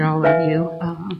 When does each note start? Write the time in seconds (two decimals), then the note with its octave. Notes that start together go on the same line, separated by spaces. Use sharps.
0.24 B4 E5 F5 G#5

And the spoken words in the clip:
all of you uh,